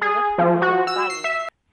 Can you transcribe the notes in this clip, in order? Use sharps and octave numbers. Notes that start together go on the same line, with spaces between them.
G#4
F3
F#4
E6
C7
E5